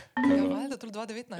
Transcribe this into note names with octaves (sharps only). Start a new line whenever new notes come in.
B3
C#4
C#5